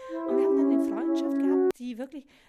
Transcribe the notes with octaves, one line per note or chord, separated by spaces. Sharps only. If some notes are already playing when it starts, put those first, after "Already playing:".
Already playing: C5
E4
G4
C#4
E4
E4
C#4
C#4
F#4